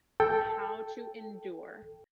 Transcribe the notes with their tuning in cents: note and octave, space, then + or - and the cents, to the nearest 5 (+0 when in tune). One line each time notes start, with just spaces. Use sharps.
A4 +0 G5 +0